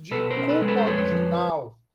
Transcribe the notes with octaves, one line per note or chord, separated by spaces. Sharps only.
B2 A4 B4
A#4 C5
C#4
A4 B4
G#3
A4 B4
C5
F2 B4 C#5
F3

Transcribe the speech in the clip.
de culpa original.